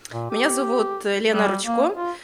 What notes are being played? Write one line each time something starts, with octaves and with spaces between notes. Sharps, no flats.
A#2
G4
G3
A#3
F4